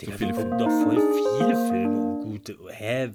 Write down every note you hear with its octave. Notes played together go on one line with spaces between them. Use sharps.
A#3
C5
A#3
D#4
D4
G#4
G#4
C5
A#3
A#3
A#3
D4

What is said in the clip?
Digga, so wir viele gucken Filme. doch voll viele Filme und gute. Hä,